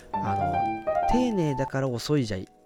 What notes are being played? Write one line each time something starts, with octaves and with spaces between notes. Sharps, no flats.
G2 A5
G5
D3 F5
G5
A2
D#5
F5
G5
A2 A5